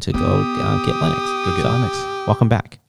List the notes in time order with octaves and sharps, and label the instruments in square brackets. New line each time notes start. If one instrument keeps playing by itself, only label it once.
[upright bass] B3 [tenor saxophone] G4 [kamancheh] D#6